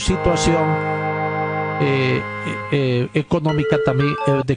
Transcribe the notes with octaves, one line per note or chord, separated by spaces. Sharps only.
G#2 D#3 C5
A4 F6 B6
D6 G6
C#5 A5